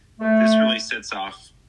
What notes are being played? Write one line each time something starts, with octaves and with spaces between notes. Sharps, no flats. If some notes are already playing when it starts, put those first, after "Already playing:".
A3